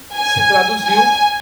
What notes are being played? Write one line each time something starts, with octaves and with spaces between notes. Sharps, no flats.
G#5
G#5